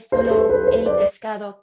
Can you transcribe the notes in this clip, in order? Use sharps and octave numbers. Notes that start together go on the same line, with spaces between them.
C5
B4
A4
B4
C5
D5